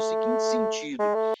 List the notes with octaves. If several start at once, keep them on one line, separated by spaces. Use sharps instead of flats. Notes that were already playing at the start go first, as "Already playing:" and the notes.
Already playing: A3
G#3
A3